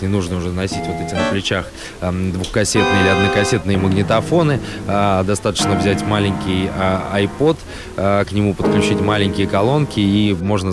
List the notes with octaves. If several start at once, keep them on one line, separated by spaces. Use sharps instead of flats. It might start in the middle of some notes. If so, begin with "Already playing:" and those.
E2 F5
D#2 D4 C#5 D5 E5 G5
B3 G4 C5 F5 D#6 G6
G#1 F#2 D#3
C#2 G#2 D#3 F5 E6
A2 D#3 G#3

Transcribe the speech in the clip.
не нужно уже носить вот эти на плечах а, двухкассетные или однокассетные магнитофоны, а, достаточно взять маленький а, iPod, а, к нему подключить маленькие колонки и можно